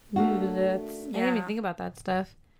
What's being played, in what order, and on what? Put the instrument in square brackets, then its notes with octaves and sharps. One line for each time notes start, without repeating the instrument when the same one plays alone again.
[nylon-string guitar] A3 A#3 D4 F#4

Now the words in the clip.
newspaper. Ooh, that's. I didn't even think about that stuff.